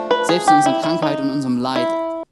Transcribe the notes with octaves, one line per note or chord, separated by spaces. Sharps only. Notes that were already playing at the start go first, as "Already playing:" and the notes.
Already playing: F3 A3 D4
B4
G#4
G4
E4
E4
D#4
E4